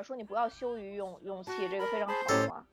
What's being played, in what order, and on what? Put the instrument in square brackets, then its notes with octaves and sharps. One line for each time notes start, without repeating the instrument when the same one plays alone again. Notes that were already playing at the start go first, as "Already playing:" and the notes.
[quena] F#4 [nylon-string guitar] A5
[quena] A#4 [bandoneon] B5
[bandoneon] G#4 A5 B5 [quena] C5
[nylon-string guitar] A2 C#4 D#5 [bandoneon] F#3 G4 [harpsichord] A4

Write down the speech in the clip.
说你不要羞于用用气，这个非常好嘛。